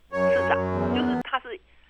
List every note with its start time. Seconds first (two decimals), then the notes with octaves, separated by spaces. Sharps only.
0.12 F#2 C#5
0.32 F#2
0.52 F#2
0.71 E2
0.90 B3